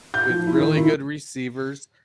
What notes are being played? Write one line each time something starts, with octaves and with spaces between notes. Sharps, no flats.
G6
F3
E4
D#3
E4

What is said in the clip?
with really good receivers–